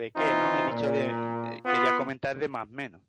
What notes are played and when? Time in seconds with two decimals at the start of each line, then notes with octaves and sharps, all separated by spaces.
0.16 E3 C4 D#4 F4
0.71 A#2
1.65 B3 F4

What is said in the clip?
de qué, ¿no? He dicho de, eh, quería comentar de más menos.